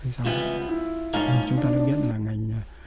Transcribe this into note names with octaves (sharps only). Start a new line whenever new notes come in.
C#2 C3 E3 G3 B3 F4
E4
G#2 F3 A#3 C#4 D#4 F4
D4
D4